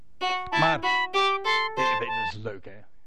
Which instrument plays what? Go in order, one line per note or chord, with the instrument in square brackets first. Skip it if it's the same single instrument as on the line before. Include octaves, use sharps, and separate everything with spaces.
[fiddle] F#4
[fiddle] E4 [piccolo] A5
[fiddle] F#4 [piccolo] B5
[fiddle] G4 [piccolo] D6
[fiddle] A4 [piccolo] C6
[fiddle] C5 [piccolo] A5
[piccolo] A5